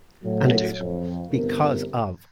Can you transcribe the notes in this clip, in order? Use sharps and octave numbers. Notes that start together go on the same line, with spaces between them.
A2 F#3
F2
G1 C3 B3 A#4